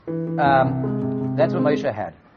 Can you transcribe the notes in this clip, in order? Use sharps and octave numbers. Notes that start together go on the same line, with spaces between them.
E3
E3
C2
C3
G#3
C3
C3
G#3
C4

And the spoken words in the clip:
Um, that's what Moshe had.